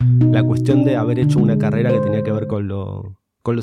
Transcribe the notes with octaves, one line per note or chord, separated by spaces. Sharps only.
B2
D#4
D4
D3
G#3
C5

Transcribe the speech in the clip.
la cuestión de haber hecho una carrera que tenía que ver con lo, con lo